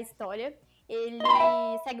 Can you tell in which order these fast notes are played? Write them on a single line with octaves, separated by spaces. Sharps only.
D#5 C6 B5 G5 E5